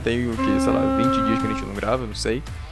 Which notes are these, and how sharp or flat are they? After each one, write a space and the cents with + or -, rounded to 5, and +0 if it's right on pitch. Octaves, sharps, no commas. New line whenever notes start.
C4 +35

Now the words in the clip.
Tem o que, sei lá, 20 dias que a gente não grava, não sei.